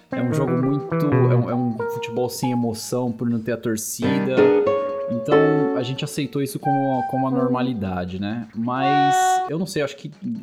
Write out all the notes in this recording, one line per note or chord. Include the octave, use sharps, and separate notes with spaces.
C4
D#3
E3
G4
E3
B2
G5
A#4
G#5
D#3 G3 D4
B3 D4 G#4 A#4
C#5
C#4 F#4 A4
G5
B3
F#4